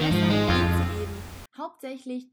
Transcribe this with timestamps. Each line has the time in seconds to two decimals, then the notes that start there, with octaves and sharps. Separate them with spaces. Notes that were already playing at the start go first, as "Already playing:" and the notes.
0.01 D#3
0.11 G#2 F3
0.30 G#3
0.48 F2 F4